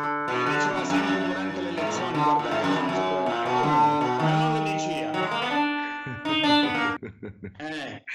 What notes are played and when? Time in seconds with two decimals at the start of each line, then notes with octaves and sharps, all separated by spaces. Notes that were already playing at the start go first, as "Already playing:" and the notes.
Already playing: D3
0.28 B2
0.46 D3
0.65 B2
0.77 F2
0.90 F#2
1.78 G#2
1.87 A#2
1.95 B2
2.14 D3
2.39 A#2
2.51 G#2
2.64 F#2
2.76 F2
2.89 F#2
3.26 A#2
3.46 B2
3.63 D3
4.01 B2
4.20 D#3
5.14 F#3
5.22 G#3
5.31 A#3
5.42 B3
5.51 D4
6.25 D#4
6.43 D4
6.63 B3
6.75 A#3